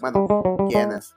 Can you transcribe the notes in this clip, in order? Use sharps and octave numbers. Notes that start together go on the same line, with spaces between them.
G3
G#3
F#3
G3
G#3